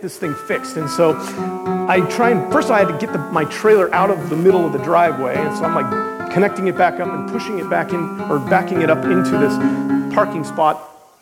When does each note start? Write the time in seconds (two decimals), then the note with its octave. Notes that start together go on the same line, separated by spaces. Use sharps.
0.24 A4
0.52 C4
0.81 E4
1.09 G3
1.37 F#3
1.66 F#3
1.94 A3
2.23 F#3
2.51 A3
2.80 A3
3.08 C#4
3.36 A3
3.64 F3
3.93 F3
4.21 F3
4.49 G#3
4.78 G#3
5.06 C4
5.35 G#3
5.63 E4
5.92 A4
6.20 F4
6.48 C4
6.76 F4
7.05 G3
7.33 G3
7.61 G3
7.90 G3
8.19 G#3
8.47 F3
8.75 C3
9.04 C3
9.32 G#3
9.60 C#3
9.89 C#3
10.17 G#3
10.46 D4